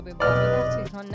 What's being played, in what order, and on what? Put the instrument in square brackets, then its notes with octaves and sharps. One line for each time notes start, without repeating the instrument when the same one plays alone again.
[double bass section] B1 E2 C3 [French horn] B4 [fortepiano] D5 F6 [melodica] D#5